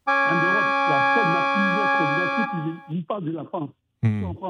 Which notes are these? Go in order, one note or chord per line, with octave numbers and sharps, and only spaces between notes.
C#4 G#5 D6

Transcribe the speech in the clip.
En Europe, il y a tellement plusieurs présidents, qui ne parlent de la France.